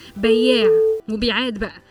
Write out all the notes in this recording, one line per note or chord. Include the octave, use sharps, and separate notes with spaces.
A4
A4